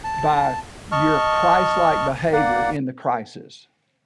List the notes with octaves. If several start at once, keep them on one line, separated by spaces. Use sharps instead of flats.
A5
D#5 A5 C#6 F6
A#3 D5 F#5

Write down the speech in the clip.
by your Christ like behavior in the crisis.